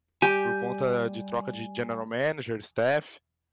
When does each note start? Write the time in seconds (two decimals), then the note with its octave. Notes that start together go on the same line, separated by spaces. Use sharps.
0.22 G3 G4 G#5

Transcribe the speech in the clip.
por conta de troca de general manager, staff,